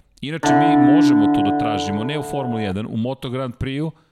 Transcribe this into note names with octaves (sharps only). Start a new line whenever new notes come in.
D3 E4